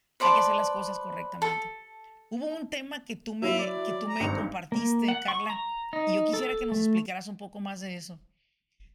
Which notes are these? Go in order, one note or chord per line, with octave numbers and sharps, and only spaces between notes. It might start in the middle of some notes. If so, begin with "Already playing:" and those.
B4 C5 D5 A5
A4
F#3 E4 E5
D5
A#5
G#1 G2 C#7
A#3
F#5
C#6
A#5
D#4
A4
A3